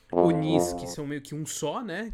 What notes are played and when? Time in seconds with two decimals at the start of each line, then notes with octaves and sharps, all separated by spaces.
0.13 F2
0.50 F2